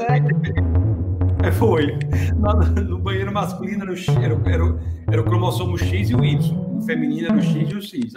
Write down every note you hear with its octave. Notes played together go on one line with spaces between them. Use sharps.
D3
E3
F#2
F#2
E2
F#2
A2
E2
F#2
F#2
F#2
A2
B2
D3
F#2
E2
F#2
E2
F#2
A2
B2
E3
F#3
A3
F#3
D3
B2
A2
F#2
F#2
E2
A2
A2
B2
F#2
F#2
A2
B2
D3
E3
F#3
A3
B3
A3
A3
F#3
E3
D3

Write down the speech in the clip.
Sério? É, foi. No, banheiro masculino era, era, era, o cromossomo X e o Y. E no feminino era o X e o X.